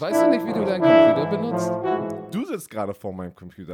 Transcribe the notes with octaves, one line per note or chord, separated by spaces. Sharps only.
A#2 F3 D4 E4
F#2 D3 F3
F#2 C#3 E3 D4 E4
G#2 E3
A2 F3
G#2 E3 E4 F#4